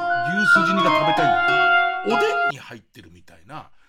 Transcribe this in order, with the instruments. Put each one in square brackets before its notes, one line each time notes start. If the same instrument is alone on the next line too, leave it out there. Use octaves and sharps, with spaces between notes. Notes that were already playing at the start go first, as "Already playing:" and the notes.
Already playing: [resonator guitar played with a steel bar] F4
[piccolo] F#6
F#6
F6
[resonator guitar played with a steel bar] E4 [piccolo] E6
[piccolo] C#6
[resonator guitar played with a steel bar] E4
[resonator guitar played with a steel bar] D#4 [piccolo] C6
[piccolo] G#5
[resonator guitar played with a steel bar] F4 [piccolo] F#5
[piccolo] F5
[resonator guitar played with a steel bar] F#4
[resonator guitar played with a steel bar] G#4 [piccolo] F5
[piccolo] F5